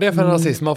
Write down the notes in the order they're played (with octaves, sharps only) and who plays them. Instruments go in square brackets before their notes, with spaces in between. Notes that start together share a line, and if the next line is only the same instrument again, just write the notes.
[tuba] E3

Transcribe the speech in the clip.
det är för en assist. Man